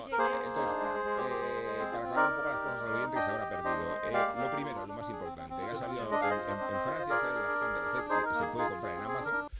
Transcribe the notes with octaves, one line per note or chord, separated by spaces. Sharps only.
A#4
A#3 G#4 C5
A#3
A#3
D#4
D4
G#3
G#3
G#3
G4
G4
G#3
G#3
G#3
C4
F4
C4
D#4 A#4 D5
D#4
D#4
G4
G#3
G#3
G#3
D#4
D4 D#5 G5
G4
G4
G4
D4 C5 D#5
G#3
G#3
G#3
G4 D5 F5
A#3
G4
A#3
F4
D4
D4
D4
G#4
C4
C4
C4
F4
C4
F4
G#3
D4 D#5
G#4 F5
C5 D#5
F4
D4
C4
C4
F4
F4
G#4 A#4 D5
D4
G#4
D4
G#4
D4
D4
G#4
D#4 G#4 C5
D#4 A#4
A#3
G#4
D#4
F4 G#4
F4
G#4
C4
G#4
D4
A#4
D4